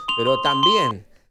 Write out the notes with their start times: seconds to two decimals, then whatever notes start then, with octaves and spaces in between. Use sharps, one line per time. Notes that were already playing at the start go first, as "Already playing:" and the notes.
Already playing: D#6
0.08 C6 F7
0.27 C6
0.45 C6
0.63 C6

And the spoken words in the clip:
pero también